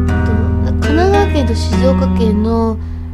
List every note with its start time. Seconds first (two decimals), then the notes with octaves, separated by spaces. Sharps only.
0.08 G#2
0.84 A3
1.14 D#4
1.73 F#3